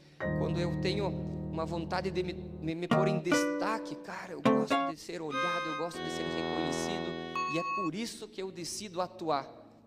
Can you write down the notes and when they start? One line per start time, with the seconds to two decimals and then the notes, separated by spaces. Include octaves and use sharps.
0.20 D#1 G#2 D#4 C5 D#5 A#6
2.91 D#3 A#3
3.32 D4 B4
4.45 D3 A3 C4
4.71 C#4 C#5 F5
5.31 C5 D#6
5.95 E2 F#4
7.36 C#6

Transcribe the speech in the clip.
Quando eu tenho uma vontade de me, me, me, pôr em destaque, cara, eu gosto de ser olhado, eu gosto de ser reconhecido, e é por isso que eu decido atuar.